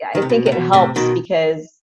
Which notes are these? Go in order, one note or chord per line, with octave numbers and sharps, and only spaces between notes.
D#3
C3
B2
C3
B2
A2 C3
B2 D#3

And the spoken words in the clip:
I think it helps because